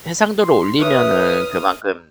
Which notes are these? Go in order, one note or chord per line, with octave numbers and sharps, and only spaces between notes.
C6
E4 B4 C#5 E5 D#6 F6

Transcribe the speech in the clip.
해상도를 올리면은 그만큼